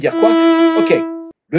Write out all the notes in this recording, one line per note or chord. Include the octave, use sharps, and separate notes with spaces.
E4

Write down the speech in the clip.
dire quoi? OK, le